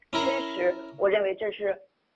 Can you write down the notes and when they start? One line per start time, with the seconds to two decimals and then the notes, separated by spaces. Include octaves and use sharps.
0.13 C#4 E4 A#4 A#5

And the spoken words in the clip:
确实，我认为这是